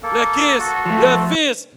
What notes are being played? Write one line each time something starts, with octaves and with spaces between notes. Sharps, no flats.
A#3 A4
F#4 A4
F3 A3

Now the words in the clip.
le Christ, le Fils